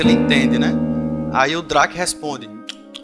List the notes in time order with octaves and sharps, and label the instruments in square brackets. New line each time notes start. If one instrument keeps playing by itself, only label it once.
[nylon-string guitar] D#2 A#3 B3 D4